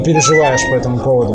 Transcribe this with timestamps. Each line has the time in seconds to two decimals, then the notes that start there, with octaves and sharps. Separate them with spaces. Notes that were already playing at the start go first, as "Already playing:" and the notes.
0.14 G#5
0.24 E6
0.33 B6
0.42 A5
0.51 A#5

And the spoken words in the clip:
переживаешь по этому поводу.